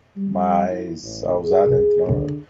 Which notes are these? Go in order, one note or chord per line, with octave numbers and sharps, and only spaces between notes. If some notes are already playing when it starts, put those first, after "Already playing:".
G3
E4
A1
G#4
D3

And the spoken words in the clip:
Mas a usada entrou.